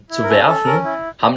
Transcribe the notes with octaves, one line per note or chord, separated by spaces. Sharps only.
E4
A#4
C#4 A4
A4
C#4 A#4
E4